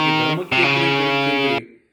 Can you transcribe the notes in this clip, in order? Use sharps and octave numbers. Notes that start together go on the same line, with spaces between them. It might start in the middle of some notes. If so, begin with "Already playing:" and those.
Already playing: D#3
C3
C#3